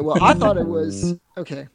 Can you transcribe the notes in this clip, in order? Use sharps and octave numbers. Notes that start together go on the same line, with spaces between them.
G1 F3
G2
F3